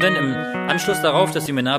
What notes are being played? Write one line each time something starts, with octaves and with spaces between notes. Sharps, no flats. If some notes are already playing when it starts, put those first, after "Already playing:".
D#3 D#5
B3
F#3
G#5
D#3 F#5
D#3